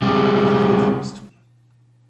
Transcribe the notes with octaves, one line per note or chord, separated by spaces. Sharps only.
C3 G3 G#3